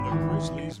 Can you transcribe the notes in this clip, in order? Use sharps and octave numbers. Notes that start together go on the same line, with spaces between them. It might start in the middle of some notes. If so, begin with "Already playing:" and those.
Already playing: G#1 B5
E3
E3